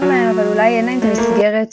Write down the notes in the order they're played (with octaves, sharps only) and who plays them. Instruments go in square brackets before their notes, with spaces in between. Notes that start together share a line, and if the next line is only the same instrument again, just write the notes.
[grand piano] F#3
A3
A#3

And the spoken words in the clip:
להן, אבל אולי אין להן את המסגרת